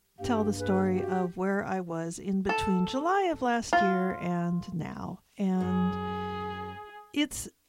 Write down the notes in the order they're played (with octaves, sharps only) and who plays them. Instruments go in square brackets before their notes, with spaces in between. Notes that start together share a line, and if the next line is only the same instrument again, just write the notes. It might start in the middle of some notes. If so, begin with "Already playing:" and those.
[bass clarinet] G2 [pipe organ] A#3 [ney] G4
[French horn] G#4 [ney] B4
[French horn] F#4 [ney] G4
[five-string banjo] A4
F4
[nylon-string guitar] F#2 [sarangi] G#4